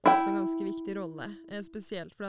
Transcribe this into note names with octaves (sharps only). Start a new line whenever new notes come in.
E4 G5